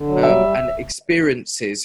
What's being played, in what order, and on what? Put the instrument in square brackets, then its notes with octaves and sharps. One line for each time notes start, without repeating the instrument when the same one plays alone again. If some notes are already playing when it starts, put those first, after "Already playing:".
Already playing: [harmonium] D3
F#3
[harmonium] G3 [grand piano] E5